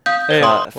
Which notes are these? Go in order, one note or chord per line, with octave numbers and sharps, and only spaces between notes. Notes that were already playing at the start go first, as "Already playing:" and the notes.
F5 D#6 G6
C5
C6 D#6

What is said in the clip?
إيه ف...